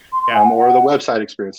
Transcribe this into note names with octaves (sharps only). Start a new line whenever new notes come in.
C6
C6
G#5
F#5
F#5